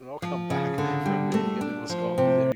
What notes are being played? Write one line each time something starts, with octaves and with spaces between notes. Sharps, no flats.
F3
C#3
D3
G3
A3
D4
F3
C3